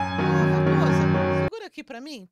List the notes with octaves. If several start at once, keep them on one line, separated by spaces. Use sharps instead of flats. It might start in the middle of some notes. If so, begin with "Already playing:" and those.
Already playing: F#2 G#5
D#3 F#3 C#4
F#2
D#3 F#3 C#4
F#2
D#3 F#3 C#4